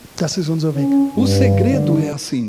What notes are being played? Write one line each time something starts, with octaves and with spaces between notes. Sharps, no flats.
C#4
G2
D3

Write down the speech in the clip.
Das ist unser Weg. O segredo é assim.